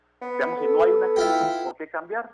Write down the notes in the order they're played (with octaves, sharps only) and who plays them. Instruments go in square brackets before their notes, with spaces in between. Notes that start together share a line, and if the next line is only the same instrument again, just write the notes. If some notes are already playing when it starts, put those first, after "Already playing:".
[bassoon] B3
[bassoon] B3 [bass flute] A4
[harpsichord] E4 F4 G5